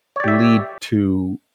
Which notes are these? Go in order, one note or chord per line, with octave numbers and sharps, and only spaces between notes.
G4 C#5 D5 E5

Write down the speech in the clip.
lead to